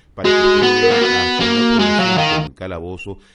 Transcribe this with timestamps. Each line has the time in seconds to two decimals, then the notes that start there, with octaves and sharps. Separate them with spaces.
0.24 G#3 F#4
0.44 F#4
0.62 B3 F#4
0.83 A#4
0.91 A#3
1.01 B3 F#4
1.21 F#4
1.40 A#3 F#4
1.60 F#4
1.79 G#3 F#4
1.99 F#3 F5
2.18 D#3 F5